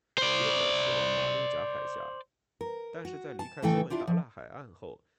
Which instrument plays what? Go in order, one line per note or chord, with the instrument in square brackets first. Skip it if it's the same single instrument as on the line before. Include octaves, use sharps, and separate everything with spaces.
[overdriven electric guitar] C5 D5
[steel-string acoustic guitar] A#4
F#4
A5
A2 C#3 E3 A3 A4 G5
D4 E4 F4 G4
F3